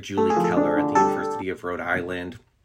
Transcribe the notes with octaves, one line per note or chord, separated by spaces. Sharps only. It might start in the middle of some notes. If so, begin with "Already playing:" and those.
A3 A4
G#4
F3
A4
D4
D3
G3 A4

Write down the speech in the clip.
Julie Keller at the University of Rhode Island